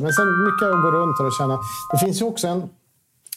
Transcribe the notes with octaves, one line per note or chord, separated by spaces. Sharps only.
G6
D6 F6
D#6
F6
C6 D#6
F5